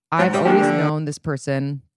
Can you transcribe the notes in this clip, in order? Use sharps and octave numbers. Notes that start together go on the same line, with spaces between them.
G#2 F#3
G3
D#3 F3 A#3 D4 G4
D3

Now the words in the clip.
I've always known this person.